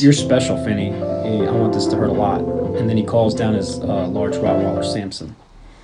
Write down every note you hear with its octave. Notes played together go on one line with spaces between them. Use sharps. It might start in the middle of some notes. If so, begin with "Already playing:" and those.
F2 C3 E3 C5
E5
E5
G2 F3
D5
E5
A4
G2 F3 G4
F4
E4
D4
E4
E2 C3 F3
C5
A4
C5
B4
G2 F3 A4
B4
E2 C3 F3 C5
B4
B4
F2 C3 F3
A4
D5
G2 D3 F3 E5
E5
D5